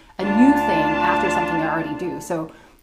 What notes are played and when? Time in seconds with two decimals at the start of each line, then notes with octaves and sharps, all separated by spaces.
0.20 D2 D4 F4 A5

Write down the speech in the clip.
a new thing after something I already do. So